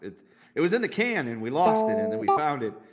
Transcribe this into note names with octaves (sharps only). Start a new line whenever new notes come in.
A3
G4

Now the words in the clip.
It's it was in the can and we lost it, and then we found it,